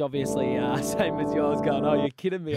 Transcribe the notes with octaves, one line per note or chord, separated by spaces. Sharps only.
A1 G2 D3 A3 D4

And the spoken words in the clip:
Obviously, uh, same as yours. Going, oh, you're kidding me!